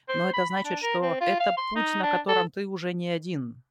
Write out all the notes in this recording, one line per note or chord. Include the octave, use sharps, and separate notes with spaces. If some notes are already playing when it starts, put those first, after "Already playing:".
C5
B5
B5
D4
A#4
C4
F4
F5
C6
D#4
D4
A4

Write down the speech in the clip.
Но это значит, что это путь, на котором ты уже не один.